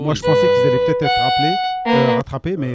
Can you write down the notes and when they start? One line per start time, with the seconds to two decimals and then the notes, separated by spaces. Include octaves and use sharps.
0.23 B4
1.03 F#5
1.86 A#3 B4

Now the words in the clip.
Moi, je pensais ont- qu'ils allaient peut-être être rappelés, euh, rattrapés, mais.